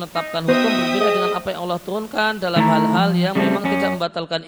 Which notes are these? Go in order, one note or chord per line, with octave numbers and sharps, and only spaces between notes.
D#4
B3 D#4 F#4 C5 E5 G5 D#6
G#4 D#5
D#3 A3 E4 D5 A#5
F3
C#3 G3 A3 C4
F#2 C#4